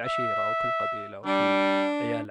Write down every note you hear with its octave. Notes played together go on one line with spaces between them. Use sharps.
E5
G3 D4